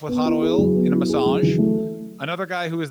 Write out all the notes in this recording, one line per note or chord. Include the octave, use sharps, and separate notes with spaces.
B3
E4
G#4
F#3
B3
E4
G#4
F#3
E3
A3